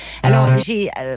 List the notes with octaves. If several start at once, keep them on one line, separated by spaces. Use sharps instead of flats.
C3
C3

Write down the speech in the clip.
Alors j'ai